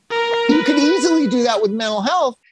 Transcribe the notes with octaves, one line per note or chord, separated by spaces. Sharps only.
A#4
B4